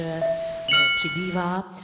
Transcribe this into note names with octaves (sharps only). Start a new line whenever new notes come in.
E5
F6 C#7 F7 F#7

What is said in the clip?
eh, přibývá